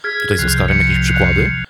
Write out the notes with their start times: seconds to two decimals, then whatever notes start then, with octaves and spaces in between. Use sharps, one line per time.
0.04 G#4 F6 G#6 B6
0.39 C2 C3 F3 F#6 G6
0.68 C#7
1.11 F#6 F7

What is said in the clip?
tutaj z Oskarem jakieś przykłady.